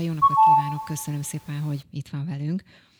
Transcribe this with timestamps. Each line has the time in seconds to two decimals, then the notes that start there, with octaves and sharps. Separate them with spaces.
0.22 C#6
0.37 A5